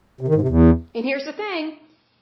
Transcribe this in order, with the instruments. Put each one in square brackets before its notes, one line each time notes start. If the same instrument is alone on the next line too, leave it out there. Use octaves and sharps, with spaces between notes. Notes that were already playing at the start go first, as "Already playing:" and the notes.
[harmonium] C3
D#3
G#2
C3
E2